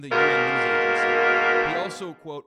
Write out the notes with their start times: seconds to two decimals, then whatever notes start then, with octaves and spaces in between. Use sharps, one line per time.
0.12 G#2 B2 D#3 A#3